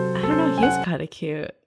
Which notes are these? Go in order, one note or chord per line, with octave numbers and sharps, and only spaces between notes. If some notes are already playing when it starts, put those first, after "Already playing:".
Already playing: C3 F#3 A4 C5
A4
C#4 C5
G#5
F#5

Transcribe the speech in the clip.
I don't know, he is kinda cute.